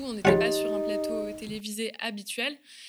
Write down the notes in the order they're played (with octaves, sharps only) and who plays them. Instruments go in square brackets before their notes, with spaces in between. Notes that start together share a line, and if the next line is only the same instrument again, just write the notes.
[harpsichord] A#1 C#4 F#5 [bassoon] D#4 [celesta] G4 A6